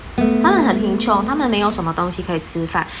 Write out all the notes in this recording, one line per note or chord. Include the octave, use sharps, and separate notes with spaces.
A3 B3